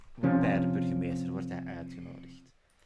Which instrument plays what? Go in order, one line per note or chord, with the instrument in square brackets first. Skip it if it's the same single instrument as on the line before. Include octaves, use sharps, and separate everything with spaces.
[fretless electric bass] C3 F3 C#4